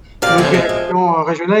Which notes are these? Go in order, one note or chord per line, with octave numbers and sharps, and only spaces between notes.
C3 D5 F5
C4 E5 G#5
G#3
F3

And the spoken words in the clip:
nos ah directions régionales.